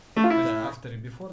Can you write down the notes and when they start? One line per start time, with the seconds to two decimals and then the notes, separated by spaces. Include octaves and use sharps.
0.17 A3
0.23 F4
0.30 E4